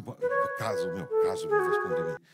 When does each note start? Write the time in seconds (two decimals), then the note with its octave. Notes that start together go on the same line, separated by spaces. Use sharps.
0.22 B4
0.30 C#5
0.69 B4
1.10 A4
1.49 G#4
1.59 F#4
1.70 G#4
1.90 B4